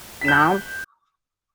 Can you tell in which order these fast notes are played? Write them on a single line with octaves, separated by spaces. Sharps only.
B6 E7 G6 F#6